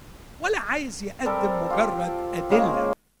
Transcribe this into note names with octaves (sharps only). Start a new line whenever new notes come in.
G3 C4 A4 A#4
F4 G4
C#3 G#3 A#3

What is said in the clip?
ولا عايز يقدم مجرد أدلة